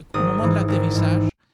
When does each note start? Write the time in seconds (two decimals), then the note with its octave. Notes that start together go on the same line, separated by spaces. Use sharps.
0.14 G#1 D#6
0.41 G#2 E3
0.68 G#1
0.95 G#2 E3